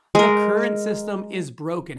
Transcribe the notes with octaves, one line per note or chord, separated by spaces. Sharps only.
G#3 A#4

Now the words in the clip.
The current system is broken.